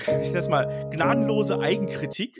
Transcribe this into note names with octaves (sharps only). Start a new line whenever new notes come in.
C#2 C#3 G#3 A#4 D#5
C#2 C#3 G#3 G#4 C#5
A#4